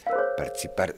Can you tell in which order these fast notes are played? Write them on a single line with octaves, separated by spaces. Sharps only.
F5 A#4 C5 G#4 C#5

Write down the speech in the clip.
participar.